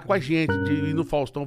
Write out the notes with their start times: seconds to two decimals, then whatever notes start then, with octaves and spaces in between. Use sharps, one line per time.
0.48 G2 C#4 A#4 F#6